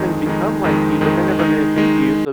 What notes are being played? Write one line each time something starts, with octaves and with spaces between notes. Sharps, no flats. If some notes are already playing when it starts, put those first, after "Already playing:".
Already playing: F2 D#3 G#3 D#4
F2 D#3 G#3 D#4
F2 D#3 G#3 D#4
F2 D#3 G#3 D#4
D#3 G#3 D#4
D#3 G#3 D#4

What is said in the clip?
them to become like you, but they're never going to be you, so